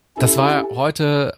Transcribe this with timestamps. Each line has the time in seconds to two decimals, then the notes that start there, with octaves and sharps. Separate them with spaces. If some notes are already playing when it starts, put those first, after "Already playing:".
0.17 C#4 E4 G4 A4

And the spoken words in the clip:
das war heute